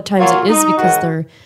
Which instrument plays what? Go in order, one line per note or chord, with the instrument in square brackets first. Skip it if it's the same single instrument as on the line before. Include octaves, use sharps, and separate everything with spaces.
[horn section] A#2 F#3 F4
D#4
G#2 D#3 F#3 F#4